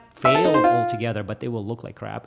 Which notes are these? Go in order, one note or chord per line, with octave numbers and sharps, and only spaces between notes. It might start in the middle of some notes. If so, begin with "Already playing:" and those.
E5
A4
D#4
C5
F4